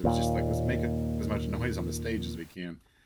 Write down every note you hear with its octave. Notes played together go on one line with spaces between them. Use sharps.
D#2 A#2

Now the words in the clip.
it was just like, let's make as much noise on the stage as we can.